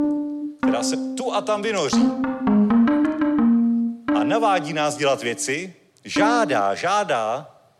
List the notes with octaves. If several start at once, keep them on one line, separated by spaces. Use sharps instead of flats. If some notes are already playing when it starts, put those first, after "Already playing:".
Already playing: D4
C4
A#3
C4
C4
G#3
A#3
D4
D#4
D4
A#3
D4
D4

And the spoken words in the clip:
Která se tu a tam vynoří. A navádí nás dělat věci, žádá, žádá,